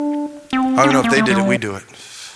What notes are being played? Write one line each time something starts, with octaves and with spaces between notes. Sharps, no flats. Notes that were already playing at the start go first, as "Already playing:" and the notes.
Already playing: D4
C4
D4
C4
A#3
A3
G3